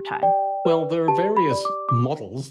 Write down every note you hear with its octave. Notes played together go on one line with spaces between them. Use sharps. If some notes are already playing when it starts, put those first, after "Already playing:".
Already playing: G4
D5 G5
B4
G4 A5
B5
D5
D6
D6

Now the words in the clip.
time? Well there are various models